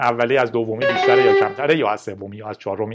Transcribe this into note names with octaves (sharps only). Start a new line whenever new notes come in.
C#5
F#4
F#5
G4